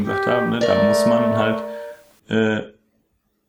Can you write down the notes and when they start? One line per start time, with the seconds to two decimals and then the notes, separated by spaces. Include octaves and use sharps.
0.02 G4
0.61 A3 A#4 D5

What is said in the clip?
gesagt haben, ne, da muss man halt äh,